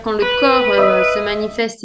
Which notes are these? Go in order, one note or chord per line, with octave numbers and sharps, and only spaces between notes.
B4
D#5 E5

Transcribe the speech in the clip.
quand le corps se manifeste